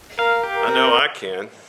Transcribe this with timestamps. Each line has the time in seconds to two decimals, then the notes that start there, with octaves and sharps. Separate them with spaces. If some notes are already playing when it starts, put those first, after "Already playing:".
0.19 A#4 F5
0.43 G4
0.55 A#4
0.68 C4